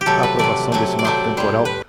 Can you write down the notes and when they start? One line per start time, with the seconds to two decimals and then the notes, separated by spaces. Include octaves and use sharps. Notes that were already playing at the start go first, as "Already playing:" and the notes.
0.01 G4
0.06 C3 F#3 A3 A4
0.23 B4
0.39 C3 F#3 A3 D5
0.72 C3 F#3 A3
0.99 D5
1.04 C3 F#3 A3 C5
1.37 A2 G3 C5
1.65 B4